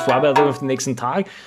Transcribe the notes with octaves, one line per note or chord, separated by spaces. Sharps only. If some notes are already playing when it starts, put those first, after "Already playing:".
Already playing: E4 F#4
C3
D#3 G3 A#3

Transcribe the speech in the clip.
Vorbereitung auf den nächsten Tag